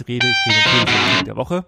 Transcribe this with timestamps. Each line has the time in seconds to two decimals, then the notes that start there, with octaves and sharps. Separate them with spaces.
0.21 G5
0.50 D#4
0.66 F3 D#4
0.87 G#2 B2
1.06 F#2 D3